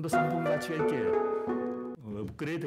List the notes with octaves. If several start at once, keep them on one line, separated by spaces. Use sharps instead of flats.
B3 F#4 F5
D5
B3 F#4 A4
A4
G#4
B3 F#4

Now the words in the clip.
더 상품 가치가 있게 업그레이드